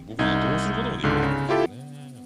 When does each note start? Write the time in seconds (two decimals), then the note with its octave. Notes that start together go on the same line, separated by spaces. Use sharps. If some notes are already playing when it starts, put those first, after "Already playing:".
0.19 C2 D#4 G#6
1.03 C#2 G#2 D3
1.23 C#3
1.49 E4 F4 G4 A4